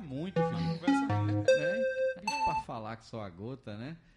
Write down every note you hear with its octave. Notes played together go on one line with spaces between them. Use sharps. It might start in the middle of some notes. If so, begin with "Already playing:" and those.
E3
C#4
G#2
C5
A5